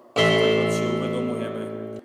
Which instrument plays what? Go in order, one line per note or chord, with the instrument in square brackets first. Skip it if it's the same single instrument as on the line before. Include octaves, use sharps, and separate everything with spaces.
[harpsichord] A1 E3 A4 E5 C6